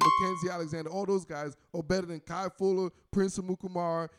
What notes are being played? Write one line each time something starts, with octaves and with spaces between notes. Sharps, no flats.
C6 C#6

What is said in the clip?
Mackensie Alexander, all those guys are better than Kai Fuller, Prince Mukumar.